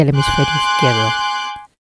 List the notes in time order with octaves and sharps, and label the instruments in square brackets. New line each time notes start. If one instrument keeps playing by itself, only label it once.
[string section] G#5 C6 D6 F#6 G6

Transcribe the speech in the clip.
el hemisferio izquierdo.